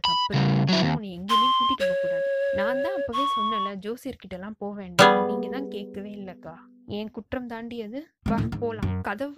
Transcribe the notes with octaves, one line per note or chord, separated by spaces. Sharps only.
B5
C#3 G3
F#3 E4
D#2
C6
C#5
C#6
G3 B3 G#4
G#3 C4
D#2 A2
G#2
F#2